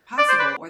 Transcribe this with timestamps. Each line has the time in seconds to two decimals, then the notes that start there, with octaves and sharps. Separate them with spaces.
0.18 D5
0.29 C5
0.39 B4